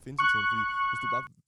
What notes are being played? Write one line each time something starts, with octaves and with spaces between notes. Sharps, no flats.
C#6 F#6